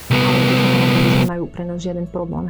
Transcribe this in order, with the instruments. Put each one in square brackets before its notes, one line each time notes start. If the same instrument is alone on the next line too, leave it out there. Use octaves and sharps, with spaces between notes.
[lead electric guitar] C2 B3